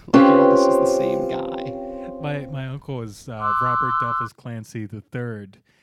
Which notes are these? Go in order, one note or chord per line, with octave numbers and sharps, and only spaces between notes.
C4 C#4 F4 G4 B4 C5
C6 D6 E6 F#6